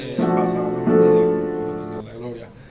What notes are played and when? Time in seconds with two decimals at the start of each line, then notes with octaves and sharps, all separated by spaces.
0.18 F3 A3 D4 F#4 A4
0.87 F3 A3 D4 F#4 A4